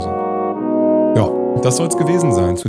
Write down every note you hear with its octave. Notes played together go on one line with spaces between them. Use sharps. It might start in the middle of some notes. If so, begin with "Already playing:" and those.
Already playing: G#2 F#3 A#3 D#4 F#4
C#2 B2 G#3 D#4
C#2 B2 F#3 C#4 F#4
A#2 F#3 C#4 F4